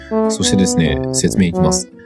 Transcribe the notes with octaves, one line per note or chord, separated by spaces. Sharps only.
A3
B3
C3
A1
F#3